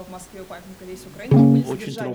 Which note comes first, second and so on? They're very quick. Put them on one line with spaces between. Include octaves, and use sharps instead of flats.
C#3 C4 A#3 C#4